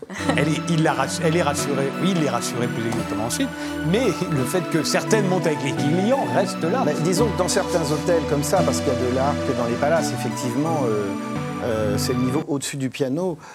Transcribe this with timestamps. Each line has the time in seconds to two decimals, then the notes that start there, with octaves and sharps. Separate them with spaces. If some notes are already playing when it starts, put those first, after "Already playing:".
0.18 F#2 E3 D4 E6
0.88 F#6
1.24 E6
1.58 D3 F#3 B3 E4
1.93 E6
2.63 F#6
2.98 E2 E3 D4 E6
3.32 F#6
3.67 F#6
4.03 E6
4.37 D3 B3 E4 E6
4.72 E6
5.07 B5
5.42 A5
5.77 B2 F#3 B3 D4 F#5
6.12 A5
6.47 E6
7.16 E2 D3 B3 D4 B5
7.52 B4
8.56 F#2 E3 B3 E4 D5
9.96 B2 A3 D4 F#5
10.30 B5
10.65 D6
11.35 F#2 D3 B3
11.70 E6
12.06 D6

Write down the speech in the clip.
Elle est, il la rass- elle est rassurée. Oui, il est rassuré plus exactement ensuite. Mais le fait que certaines montent avec les clients reste là. Mais disons que dans certains hôtels comme ça, parce qu'il y a de l'harpe que dans les palaces, effectivement, euh, euh, c'est le niveau au-dessus du piano.